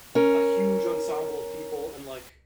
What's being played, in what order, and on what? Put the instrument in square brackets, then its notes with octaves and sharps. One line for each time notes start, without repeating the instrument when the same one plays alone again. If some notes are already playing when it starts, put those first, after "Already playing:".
[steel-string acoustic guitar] C#4 A#4